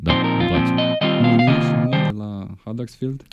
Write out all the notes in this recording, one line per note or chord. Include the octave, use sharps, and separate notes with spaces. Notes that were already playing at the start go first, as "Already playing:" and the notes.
A#2 F3 C4 D#4 C5
A#4
F4
A#2 F3 C4
D#5
D#3 G3 C4 F4 D#5
F5
F5
C3 D#3 A#3 F4 D#5
D#3 G3 C5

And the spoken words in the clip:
Da, îmi place. Munie și Moi de la Huddersfield.